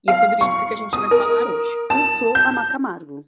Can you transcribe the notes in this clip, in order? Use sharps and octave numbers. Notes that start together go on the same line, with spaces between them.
F5
C#6
D#6
A#4
A5
G6